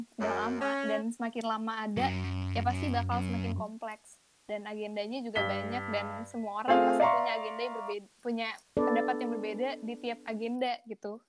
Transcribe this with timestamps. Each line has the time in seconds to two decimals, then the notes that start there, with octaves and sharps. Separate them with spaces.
0.20 F#2
0.61 C#4
1.97 F#2 F#3
5.36 G2 B6 G7
6.67 A3 C4 F4 G#4 F5
7.00 D5 E5 F5 A#5 C6 C#6
8.77 B3 D4 A4 B4 D5